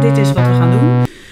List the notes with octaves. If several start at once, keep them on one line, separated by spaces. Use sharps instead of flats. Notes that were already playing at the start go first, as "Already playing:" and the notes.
Already playing: C#3
B2